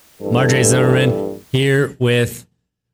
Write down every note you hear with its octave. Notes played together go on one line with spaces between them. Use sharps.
A#1 G2 E3 A4